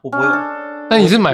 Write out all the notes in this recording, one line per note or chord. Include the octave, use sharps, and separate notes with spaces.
C#4
D4
A4